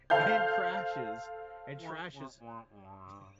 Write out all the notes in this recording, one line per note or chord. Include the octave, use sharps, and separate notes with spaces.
A4 C5 F5 A5 G6